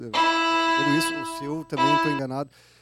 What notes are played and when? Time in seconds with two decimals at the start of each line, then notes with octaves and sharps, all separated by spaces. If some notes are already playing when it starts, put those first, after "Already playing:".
0.14 E4
1.77 E4